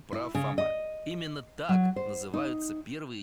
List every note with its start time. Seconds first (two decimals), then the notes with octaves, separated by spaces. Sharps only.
0.13 E4
0.35 C#3
0.58 D#5
1.69 F#3
1.96 C5
2.34 D#4